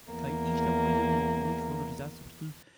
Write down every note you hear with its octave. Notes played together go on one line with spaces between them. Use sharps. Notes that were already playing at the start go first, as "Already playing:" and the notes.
E2 A#3